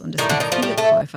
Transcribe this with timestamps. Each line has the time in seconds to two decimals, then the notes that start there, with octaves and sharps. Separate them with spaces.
0.18 A2 D#3 G3 D#4
0.29 D3 D4
0.40 D#3 D#4
0.52 F3 F4
0.62 G3 G4
0.78 A3 A4